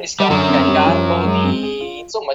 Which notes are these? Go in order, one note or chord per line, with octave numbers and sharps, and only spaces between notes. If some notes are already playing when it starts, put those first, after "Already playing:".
G3
F#2 D3 F#3
C4
G3
F3
C#4
G#3
C4
G#4
F4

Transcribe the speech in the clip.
rischiamo di caricarlo, di, insomma,